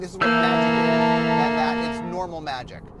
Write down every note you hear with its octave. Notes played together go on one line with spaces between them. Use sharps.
E3 A#3 A4 E5 A#5 E6 G6